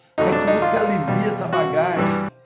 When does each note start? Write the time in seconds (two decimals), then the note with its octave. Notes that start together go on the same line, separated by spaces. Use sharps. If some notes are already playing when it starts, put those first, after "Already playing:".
0.18 F2 D3 F#3 A3 D#4
0.32 D4
0.47 D#4
0.62 F4
1.08 B2 G3
1.53 F#4
1.97 G2 E3 G3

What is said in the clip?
é que você alivie essa bagagem,